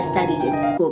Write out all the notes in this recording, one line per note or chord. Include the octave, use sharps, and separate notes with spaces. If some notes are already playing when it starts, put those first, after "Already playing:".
Already playing: G1 F2 C3 D#3 G#5 A#5
G#5
G5
D#5
F5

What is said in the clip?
studied in school